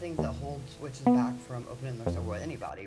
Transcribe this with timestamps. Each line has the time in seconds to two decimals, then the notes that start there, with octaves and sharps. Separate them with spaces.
0.18 D#2
1.06 B3
2.06 F2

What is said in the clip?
things that holds witches back from opening their well, anybody